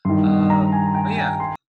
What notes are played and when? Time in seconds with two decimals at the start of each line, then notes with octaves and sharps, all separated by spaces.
0.05 G2 D#3 C6
0.50 A#5
0.72 G#5
0.94 G5
1.17 G#5
1.40 C6